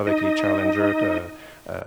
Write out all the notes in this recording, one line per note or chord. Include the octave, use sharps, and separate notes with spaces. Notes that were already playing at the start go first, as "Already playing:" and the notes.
D#4 D#5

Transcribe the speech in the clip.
avec les Challenger euh, euh,